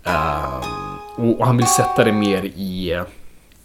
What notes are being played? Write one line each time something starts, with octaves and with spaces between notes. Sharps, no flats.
E4 G#5 C6
G#4 D#6
F#4 G4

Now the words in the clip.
Uh, och, och han vill sätta det mer i...